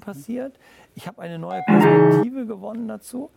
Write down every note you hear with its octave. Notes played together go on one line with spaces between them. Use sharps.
F#5
D3 F3 G#3
C#3 E3 D#4 G#4 A#5 G6